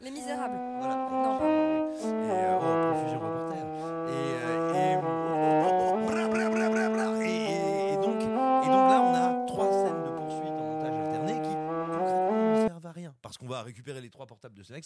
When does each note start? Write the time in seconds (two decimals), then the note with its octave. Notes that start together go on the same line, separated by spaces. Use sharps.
0.20 B3
0.80 C4
1.10 C4
1.41 D#4
2.01 A3
2.31 F#3
2.62 E3
2.92 D#3
3.22 E3
3.52 D#3
3.83 E3
4.43 E3
4.73 F#3
5.03 E3
5.34 D#3
5.64 F#3
5.94 A3
7.46 G3
8.06 A3
8.36 C4
8.66 C4
8.97 B3
9.57 G3
9.87 E3
10.18 D#3
11.69 E3
11.99 F#3
12.30 A3